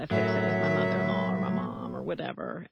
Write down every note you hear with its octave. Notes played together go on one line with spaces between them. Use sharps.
F#2 A2 F#3 E5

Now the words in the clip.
to fix it with my mother-in-law or my mom or whatever.